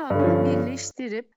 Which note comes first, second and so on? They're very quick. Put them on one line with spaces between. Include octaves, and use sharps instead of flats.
G2 D3 C#4 F3